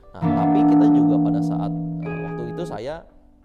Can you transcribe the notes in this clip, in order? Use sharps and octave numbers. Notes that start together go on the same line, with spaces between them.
E3 A#3 B3 D4
G#4 D7